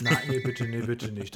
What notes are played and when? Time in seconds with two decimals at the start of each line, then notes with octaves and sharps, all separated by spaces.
0.05 A6 B6 C#7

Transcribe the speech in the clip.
Nein, nee, bitte, nee, bitte nicht.